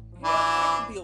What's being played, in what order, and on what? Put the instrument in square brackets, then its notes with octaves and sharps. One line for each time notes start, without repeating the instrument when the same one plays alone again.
[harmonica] E3 D4